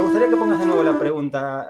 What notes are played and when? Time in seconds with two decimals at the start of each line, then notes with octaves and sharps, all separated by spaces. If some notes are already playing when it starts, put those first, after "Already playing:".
Already playing: E4
0.61 E4
0.72 G4
0.79 E4
0.92 D4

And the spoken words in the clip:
gustaría que pongas de nuevo la pregunta,